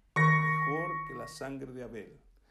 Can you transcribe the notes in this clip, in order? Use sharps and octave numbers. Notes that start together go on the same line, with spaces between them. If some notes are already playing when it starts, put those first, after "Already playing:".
D#3 C#6 A#6